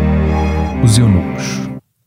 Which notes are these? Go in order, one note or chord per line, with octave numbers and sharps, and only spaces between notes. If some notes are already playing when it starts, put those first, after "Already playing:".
Already playing: D#2 D#3 G3
G#5
D2 C3 G3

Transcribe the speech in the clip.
Os Eunucos.